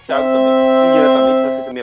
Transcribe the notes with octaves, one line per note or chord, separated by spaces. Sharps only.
C4 E5